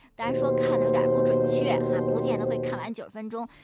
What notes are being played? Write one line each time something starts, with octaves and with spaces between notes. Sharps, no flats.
D#2 B2 C5